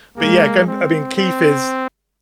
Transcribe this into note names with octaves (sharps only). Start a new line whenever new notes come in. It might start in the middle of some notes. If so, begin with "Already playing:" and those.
G#3 A#3
C4
C4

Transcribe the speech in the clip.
but yeah, going, I mean Keith is